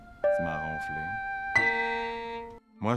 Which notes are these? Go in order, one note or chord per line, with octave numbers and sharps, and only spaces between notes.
D5 G5
A#3 B6